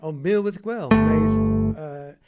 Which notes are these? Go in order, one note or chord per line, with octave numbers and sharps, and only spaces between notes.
G1 A3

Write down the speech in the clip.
on meal with gwell, maze uh,